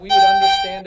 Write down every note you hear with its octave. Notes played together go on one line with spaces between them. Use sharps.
G5
G5